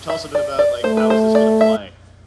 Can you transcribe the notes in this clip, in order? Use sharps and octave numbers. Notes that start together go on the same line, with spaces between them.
E5
D5
D5
A3 C5
B4
C5
D5
E5